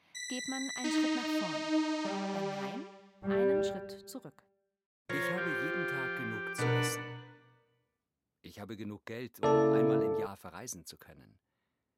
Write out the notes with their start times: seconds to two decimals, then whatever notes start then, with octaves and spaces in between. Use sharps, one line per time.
0.15 B6
0.84 D#4
2.05 G3
3.25 G3
5.10 F3 F4 A#4 C#5
5.37 F4 G4
6.19 G4
6.58 B2 D4 A#4 B4 F#5
9.43 C#3 A#3 E4 A4 D5 A5